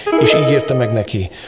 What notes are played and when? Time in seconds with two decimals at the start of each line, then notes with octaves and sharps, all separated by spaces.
0.07 G#4
0.12 E4
0.18 A#4
0.24 A4
0.30 D#5